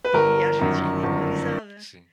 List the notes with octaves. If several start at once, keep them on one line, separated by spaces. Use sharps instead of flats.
B4
G1 A#4
F#2 D#3
G1